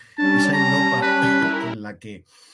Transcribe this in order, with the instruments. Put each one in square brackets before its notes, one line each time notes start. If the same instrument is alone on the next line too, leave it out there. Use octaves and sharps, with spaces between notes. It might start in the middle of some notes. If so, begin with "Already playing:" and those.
[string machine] G3 C#4 [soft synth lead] D4 [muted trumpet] A5
[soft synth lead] A5 [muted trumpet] A#5
[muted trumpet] B4
[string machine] E4 A#4